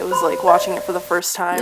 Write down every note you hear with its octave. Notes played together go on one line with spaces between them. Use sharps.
C5 B5 C6
D5 D#5 C6